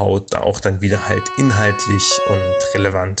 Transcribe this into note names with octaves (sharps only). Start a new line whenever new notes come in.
F#4
C#5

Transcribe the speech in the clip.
auch dann wieder halt inhaltlich und relevant